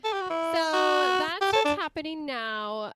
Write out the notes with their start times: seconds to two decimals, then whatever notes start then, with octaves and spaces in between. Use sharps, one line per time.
0.04 A4
0.13 G4
0.22 F#4
0.30 E4
0.73 F#4
1.41 G4
1.53 A4
1.64 D4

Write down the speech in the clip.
so that's what's happening now.